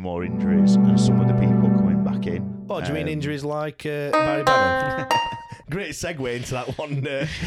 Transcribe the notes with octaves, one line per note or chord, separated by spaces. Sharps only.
B2 G3 A3
D#4
C4
A#5